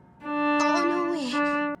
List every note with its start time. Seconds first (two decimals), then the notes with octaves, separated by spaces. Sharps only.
0.26 D4
1.32 D4